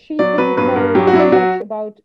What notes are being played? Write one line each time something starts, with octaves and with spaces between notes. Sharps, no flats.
F#3 D5
F#3 B4
G2 B4
G2 A#4
F#3 G4
F#4
F#3 E4
D4
F#3 F#4